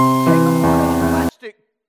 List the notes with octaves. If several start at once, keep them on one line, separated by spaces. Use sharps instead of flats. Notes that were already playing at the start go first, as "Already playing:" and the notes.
Already playing: C3 C6
E3
E2
E2